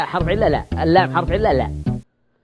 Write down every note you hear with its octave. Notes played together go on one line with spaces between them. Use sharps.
D1 A#1 D#3
E2
C3
A1 D2
D2
D1 B2 G#3 B3